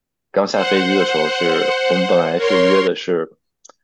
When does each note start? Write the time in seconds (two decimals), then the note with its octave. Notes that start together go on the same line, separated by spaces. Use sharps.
0.52 C5 F#5
2.37 A#4 C#5 C6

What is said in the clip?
刚下飞机的时候是，我们本来是约的是，